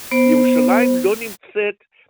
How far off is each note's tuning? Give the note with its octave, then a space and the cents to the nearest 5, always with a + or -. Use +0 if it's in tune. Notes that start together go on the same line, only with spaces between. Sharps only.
B3 +0 C5 +0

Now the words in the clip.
ירושלים לא נמצאת